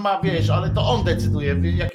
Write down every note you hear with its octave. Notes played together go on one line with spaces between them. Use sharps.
E3 D4
G#1 G#2 D3 D#3
A1 D2 G#2
F#1 G2 A#2
F2
F#1